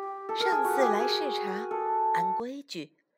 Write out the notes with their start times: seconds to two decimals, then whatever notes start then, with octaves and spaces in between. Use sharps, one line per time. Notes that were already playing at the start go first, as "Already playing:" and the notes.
Already playing: G4
0.29 A4
0.40 A#4
0.52 G#4
0.64 F#4
0.77 G4 G#4
1.00 G#4
1.71 A4